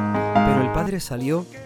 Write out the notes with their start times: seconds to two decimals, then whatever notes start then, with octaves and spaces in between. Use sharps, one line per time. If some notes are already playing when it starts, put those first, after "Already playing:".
Already playing: G#2
0.14 G#3
0.35 G#2 F5
0.57 G#3